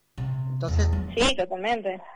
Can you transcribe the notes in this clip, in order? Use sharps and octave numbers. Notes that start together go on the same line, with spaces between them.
C3
E2
F3 F#3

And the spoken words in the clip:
Entonces. Sí, totalmente.